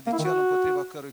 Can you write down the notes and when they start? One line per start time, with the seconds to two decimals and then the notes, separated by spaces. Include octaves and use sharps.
0.07 A#3
0.13 E4
0.19 D#3
0.25 F#4